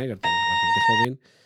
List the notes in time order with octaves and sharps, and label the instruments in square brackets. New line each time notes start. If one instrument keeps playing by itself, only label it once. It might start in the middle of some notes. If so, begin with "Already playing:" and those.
[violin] A#5